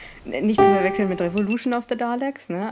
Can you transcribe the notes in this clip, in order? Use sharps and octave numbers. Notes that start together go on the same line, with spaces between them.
G4